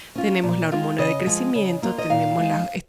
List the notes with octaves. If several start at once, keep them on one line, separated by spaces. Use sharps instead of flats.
C#4 F4
A#2
G#3 F4
C#3 D#5
F3 G#3
C#3
A#3 F4
D#5
A#2 F5
G#3 D#4